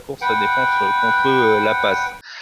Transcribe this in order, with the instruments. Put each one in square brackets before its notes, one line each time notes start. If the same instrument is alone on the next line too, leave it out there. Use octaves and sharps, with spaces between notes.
[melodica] B4 F#5 G5